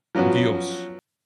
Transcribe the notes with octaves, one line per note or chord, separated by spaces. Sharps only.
F3 F#3 B3 C#4 F#4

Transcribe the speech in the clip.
Dios.